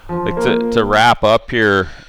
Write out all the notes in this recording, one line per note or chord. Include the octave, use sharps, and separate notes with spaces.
F3
A#3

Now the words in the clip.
like to to wrap up here